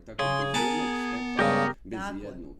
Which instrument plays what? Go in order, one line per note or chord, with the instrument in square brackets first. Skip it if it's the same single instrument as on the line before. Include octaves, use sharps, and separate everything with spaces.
[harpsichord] C#3 [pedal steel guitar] G#4 [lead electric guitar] C6
[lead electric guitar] B3 [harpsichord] A#4 G#5 A5
[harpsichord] C#2 G2 C#3 [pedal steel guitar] G4 A#4 D#6